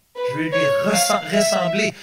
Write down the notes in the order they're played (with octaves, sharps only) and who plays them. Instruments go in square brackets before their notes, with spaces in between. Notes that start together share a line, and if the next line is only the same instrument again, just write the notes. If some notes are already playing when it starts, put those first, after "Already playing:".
[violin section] B4
C#5
F5
E5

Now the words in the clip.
Je veux lui ressembler.